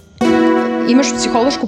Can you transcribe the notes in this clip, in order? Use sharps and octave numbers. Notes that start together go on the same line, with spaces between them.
A#3 E4 F#4 B4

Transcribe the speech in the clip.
imaš psihološku